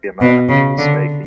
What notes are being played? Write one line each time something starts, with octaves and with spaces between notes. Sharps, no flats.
B2
C#3
D3